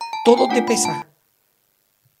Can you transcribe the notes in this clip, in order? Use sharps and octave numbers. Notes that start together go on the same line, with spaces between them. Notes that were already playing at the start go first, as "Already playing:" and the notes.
A#5
A5
G#5
G5
A3 D4 F4 F#5
B5
A5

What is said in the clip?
Todo te pesa.